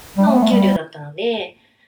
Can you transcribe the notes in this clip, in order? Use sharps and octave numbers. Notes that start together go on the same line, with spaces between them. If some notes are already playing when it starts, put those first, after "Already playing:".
G3
A3
B3
A3
G3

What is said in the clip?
のお給料だったので、